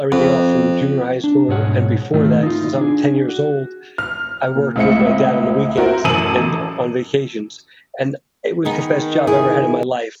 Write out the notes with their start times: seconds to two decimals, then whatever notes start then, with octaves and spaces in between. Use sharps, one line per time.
0.12 F2
1.24 D4
1.48 B1 G#2 G#4 C#5 F#5
2.13 G#2 D#3 A3 E4 F4
2.43 D#4 F4
2.78 D4 G#4
3.28 F#4
3.98 F6
4.56 A#2
4.76 C#2 A2 G#3 C4 E5 C#7
5.76 E4 F#4 A#4 C5
6.04 A1 F#2 A5 E6 D#7 F#7
8.65 D#3 B3 D#4 G#4
9.27 E4 G#4